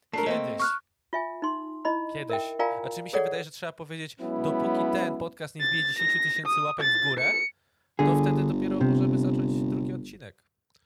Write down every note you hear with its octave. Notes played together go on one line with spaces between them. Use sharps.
A3 D4 A#4 A5 C7
A3 A#3 C4 D#5
C#6 F6 F#6
F4 E5 G#5
D#4 C6
E4 D#5 B5
A#4 E5 G5
F4 A#4 D5 F5 G#5 A#5
G#4 A4 C#5 D5 F#5
F#3 G#3 B3 C#4 E4
A6
A#6
D#6
A6
C#7
G1 D3 G#4
C3